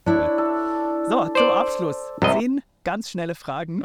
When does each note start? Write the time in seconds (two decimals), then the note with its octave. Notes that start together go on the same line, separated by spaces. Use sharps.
0.06 D4 E4 C#5
0.38 A4
1.35 C5 D5
2.22 C2 C3 E3 G4 D#5